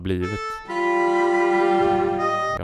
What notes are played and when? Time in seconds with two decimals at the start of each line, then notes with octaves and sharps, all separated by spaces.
0.22 A4
0.69 G3 F4 B5
2.18 D#5